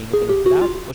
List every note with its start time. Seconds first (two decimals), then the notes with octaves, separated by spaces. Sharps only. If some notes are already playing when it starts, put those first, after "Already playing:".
0.13 G#4
0.29 G4
0.46 F#4
0.61 F4